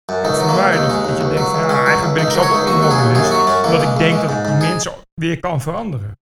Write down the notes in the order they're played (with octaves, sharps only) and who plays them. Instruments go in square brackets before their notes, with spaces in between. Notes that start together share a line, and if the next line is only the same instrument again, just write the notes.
[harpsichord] F#2
C#2 D#4
F#3
A#3
C#2
D#2 D#4
G#3
D#2
C#2
F#3
C#2
C#2 C#4
F#3
C#2
C#2 D#4
A#4
F#3
C#5
C#2 D#4
D#2 F#4
F#3
G#4
D#2
F#2 G#4
F#3 F#4
F#2 C#4
C#2 A#3
G#3
C#2
G#3
G#2
G#2
G#4